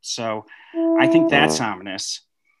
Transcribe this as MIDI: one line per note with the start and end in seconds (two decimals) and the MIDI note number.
0.76 1.28 64
1.30 1.54 39